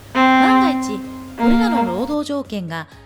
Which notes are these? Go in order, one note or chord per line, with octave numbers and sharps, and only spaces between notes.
C4
A#3